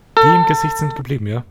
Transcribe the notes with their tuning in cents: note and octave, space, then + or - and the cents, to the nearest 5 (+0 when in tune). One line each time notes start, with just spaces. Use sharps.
A4 +30